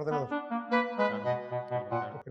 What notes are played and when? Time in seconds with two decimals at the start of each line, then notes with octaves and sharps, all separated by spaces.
0.11 B3
0.31 D4
0.51 A#3
0.71 A#3 B4
0.98 G#3 B4
1.24 B2 D#5
1.52 B2
1.71 B2
1.91 A#2 F#5